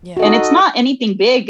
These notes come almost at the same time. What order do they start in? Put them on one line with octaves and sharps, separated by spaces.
F#4 A4 D#5 D#4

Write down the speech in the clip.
Yeah. and it's not anything big.